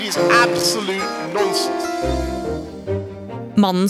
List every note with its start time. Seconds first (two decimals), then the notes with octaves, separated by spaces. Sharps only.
0.15 D3 E3 F3 C4
0.98 E2 A#3 D#4 C5 G#5 D#6
1.38 A3 E4 F4 G4
1.84 E5 F5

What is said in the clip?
is absolute nonsense. Mannen